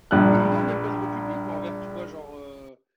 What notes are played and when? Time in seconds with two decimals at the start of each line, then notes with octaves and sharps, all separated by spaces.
0.11 A#1 G2 F#6